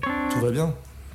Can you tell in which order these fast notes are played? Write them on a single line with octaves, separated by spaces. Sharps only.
C#5 C4 D4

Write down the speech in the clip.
tout va bien.